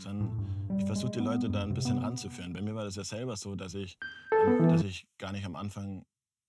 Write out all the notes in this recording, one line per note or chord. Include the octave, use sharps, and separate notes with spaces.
A2
G2
G3
G#3
B3
G2
C3
B3
G6
A4
B3
E3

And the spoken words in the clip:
Sondern ich versuche die Leute da ein bisschen ranzuführen. Bei mir war das ja selber so, dass ich, dass ich gar nicht am Anfang,